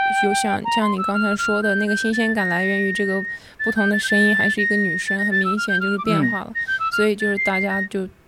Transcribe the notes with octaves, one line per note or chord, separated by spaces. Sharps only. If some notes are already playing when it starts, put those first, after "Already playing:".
Already playing: G5
A#5
C6
E6
F6
F6
G6
G6
A6
A#6
A6
G6
A6
G6
A6
A#6
A6
A#6
A6
E6
F6
G6
F6
D6
E6
A#6
A#6
G6
E6
F6
A6
C7
C7
A#6